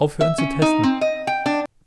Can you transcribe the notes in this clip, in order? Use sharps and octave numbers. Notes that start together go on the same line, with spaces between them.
E5
C#4
D#4
C4
D#5
G5
D4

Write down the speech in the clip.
aufhören zu testen.